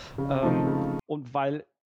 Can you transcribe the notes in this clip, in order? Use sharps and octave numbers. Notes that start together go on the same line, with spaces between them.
C#3
F3 A3 C4 D#4
C#3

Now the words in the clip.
Ähm, und weil